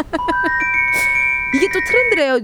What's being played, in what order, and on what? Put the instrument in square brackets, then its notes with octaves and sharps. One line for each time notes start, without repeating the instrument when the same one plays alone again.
[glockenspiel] B5
G6
A#6
D7
C#7
C#7
C#7
D7
B6
A#6
C#7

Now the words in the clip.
이게 또 트렌드래요.